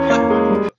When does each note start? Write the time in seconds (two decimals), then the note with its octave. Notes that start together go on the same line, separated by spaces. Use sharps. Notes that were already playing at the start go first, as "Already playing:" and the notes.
Already playing: E2 C#4
0.10 A#3
0.20 E2
0.30 G#3
0.50 G3